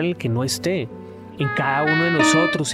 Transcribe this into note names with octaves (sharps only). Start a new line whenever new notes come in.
G#4
F#4
D#4 D5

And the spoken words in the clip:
en el que no esté, en cada uno de nosotros,